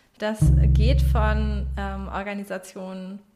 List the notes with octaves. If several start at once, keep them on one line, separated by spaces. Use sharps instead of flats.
C2 D#3